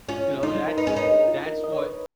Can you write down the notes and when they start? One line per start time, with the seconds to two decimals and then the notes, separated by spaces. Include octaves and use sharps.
0.09 C#4 F4
0.43 D#4 F4
0.68 A#4
0.78 D#4 B4
0.87 C#4 G#4
0.95 D#4 A#4
1.11 G#4
1.28 F4
1.46 A#4
1.64 D#5
1.72 C#5
1.80 B4